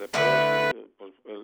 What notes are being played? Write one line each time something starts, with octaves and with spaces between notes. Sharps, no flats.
D3 A3 E4 B4